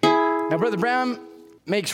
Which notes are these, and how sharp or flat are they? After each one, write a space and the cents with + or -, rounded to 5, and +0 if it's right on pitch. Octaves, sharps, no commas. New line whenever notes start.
E4 +0 G#4 +10